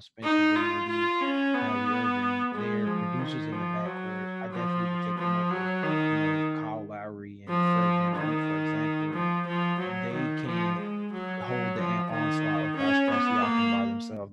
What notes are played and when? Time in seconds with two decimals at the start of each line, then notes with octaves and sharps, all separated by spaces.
0.23 D#4
0.56 F4
0.89 F4
1.21 C#4
1.54 B3
2.54 G#3
2.86 F3
3.19 D#3
3.52 F3
3.85 F#3
4.52 F3
5.18 F3
5.50 F#3
5.83 D#3
7.48 F3
8.15 D#3
9.13 F3
9.47 F3
9.79 F#3
10.13 D#3
10.46 F3
10.78 G#3
11.12 F#3
11.44 F#3
11.78 F3
12.11 D#3
12.76 C#4
13.10 B3
13.42 A#3